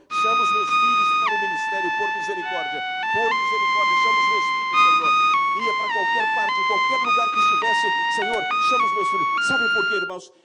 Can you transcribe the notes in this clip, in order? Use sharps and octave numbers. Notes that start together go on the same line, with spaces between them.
D#6
D#6
A5
F#5
A5
C6
D#6
D#6
C#6
C6
A#5
A5
C6
D#6
D#6
A#5
F#5
D#6
C#6
F6